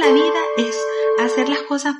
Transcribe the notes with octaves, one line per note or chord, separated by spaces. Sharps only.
A4 D5 C6 C#6 G6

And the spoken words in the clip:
la vida es hacer las cosas